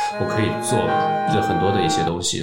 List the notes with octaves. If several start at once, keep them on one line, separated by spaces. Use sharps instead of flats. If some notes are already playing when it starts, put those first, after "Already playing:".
Already playing: G#5
G#3
A#2
A#2
G#3
D#3 G5
G#3
G#2
G#2
D#3
G#2